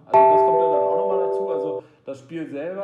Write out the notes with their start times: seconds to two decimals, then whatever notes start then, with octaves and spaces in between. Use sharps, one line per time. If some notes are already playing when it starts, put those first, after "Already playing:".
0.14 G4 E5 A5
0.34 G4
0.53 B4
0.73 D5
0.92 B4
1.12 G4
1.31 G4
1.51 B4